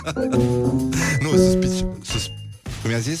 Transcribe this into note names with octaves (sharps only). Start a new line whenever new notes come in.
C4
B2
C3
B6
F#3
F7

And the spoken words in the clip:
nu, suspici... Sus, cum i-a zis?